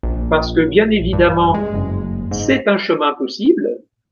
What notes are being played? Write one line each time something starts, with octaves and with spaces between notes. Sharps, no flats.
A#1
G2
G#3
F#1
G#2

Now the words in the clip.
parce que bien évidemment, c'est un chemin possible.